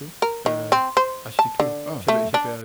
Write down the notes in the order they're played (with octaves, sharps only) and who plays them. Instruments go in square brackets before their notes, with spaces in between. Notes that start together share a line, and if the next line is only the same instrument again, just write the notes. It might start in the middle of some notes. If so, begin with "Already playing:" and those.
[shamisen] A#4
D#3
C4
C5
A5
D3
A3
D4